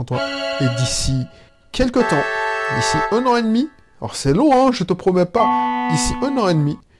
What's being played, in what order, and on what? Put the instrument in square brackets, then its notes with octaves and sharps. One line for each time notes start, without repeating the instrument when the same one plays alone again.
[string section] C#4 E5 F6 F#6
[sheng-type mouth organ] G4 A4 C#5 E5 A5 E6
[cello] B3 [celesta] F#5 A5 C#6